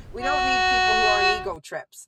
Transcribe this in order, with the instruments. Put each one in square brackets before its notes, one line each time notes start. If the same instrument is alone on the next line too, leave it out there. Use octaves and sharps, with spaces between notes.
[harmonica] F#4